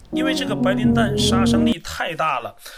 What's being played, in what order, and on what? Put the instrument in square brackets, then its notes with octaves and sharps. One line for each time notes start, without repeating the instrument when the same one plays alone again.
[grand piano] F#3 [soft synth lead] D#4
[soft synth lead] C#4
[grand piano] C#3
[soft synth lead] B3
[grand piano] F1 [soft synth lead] A#3
[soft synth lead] G#3
[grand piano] F2 [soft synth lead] G#3
[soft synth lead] A#3
[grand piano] D#4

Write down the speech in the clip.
因为这个白磷弹杀伤力太大了，